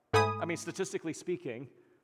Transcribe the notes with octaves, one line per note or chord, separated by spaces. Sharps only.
G#2 A3 G#5 B5 D#6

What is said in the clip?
I mean, statistically speaking,